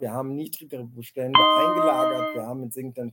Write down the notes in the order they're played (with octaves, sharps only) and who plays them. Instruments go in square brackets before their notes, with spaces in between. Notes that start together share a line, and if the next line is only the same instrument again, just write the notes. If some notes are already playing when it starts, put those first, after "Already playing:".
[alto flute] D#4 [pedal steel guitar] C6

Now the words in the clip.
Wir haben niedrigere Bestände eingelagert, wir haben mit sinkenden